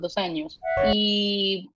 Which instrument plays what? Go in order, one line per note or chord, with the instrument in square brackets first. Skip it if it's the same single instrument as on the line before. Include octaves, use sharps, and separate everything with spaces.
[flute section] E5 F#5
[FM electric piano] G1 C#5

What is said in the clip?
dos años. Y